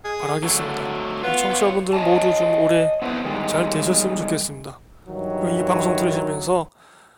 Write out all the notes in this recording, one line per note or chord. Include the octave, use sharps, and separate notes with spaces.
G#4
D3 F#3 A3
B3 F4
F4 C#5
C#5 D#5 F5 G#5 A5
B3 C4 D4 E4 B4 C5
D#3 G3 G#3
G2 D#3 E3 F#3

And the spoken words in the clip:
바라겠습니다. 청취자분들 모두 좀 오래 잘 되셨으면 좋겠습니다. 그리고 이 방송 들으시면서